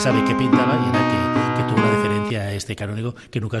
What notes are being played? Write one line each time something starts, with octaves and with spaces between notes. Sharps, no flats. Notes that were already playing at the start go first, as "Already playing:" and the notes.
Already playing: G#3
C4
B2
D#4
B2
G#3